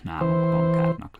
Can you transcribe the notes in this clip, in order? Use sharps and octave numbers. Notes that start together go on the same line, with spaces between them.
E3 C5